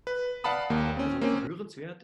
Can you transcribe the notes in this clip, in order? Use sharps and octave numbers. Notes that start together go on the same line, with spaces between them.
B4
D5 F5 F#5 A5 B5 D#6
D#2 A#3
C4 C#4
A#3 C4 C#4